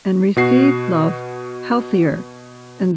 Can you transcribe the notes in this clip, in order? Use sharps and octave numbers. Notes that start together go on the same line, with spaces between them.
B2 F#4 C7